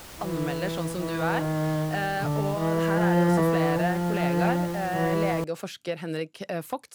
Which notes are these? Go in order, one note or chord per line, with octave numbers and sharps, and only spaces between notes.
E3
E3
D#3
D3
E3
F3
E3
F3
E3